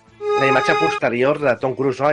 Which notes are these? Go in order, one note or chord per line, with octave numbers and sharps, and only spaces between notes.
G#4 D#6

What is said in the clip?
la imatge posterior de Tom Cruise, no?